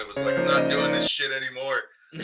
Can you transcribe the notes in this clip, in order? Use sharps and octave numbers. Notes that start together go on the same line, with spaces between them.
C#3 C#5
C5
F3 A#3 D#4 C5
D5
C#3 D#5
F3 A#3 D#4 D5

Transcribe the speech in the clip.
It was like I'm not doing this shit anymore.